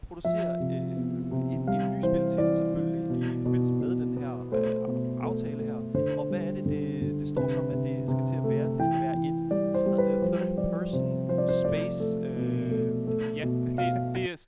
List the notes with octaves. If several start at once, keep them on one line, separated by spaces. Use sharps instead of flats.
F3 E5
C3
B3
C3
G3 F5
E3 C5
E3 D5
E3
B2
B2
B2
B3
A3 C5
B2
A3
A3
D3 C5
G3
D3
D3
C3 B4
C3
C3
A3
E3 G5
E3
G3 D5
C5
G3
B4
F3 C5
F3 D5
C3 C5
F3 C5
D5
C5
A3 D5
A3
B2
A3
A3
B2
B2 F5